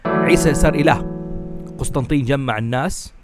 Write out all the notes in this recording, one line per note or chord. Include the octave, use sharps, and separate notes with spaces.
E3 F#3 A3 B4 D5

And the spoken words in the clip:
عيسى صار إله. قسطنطين جمع الناس.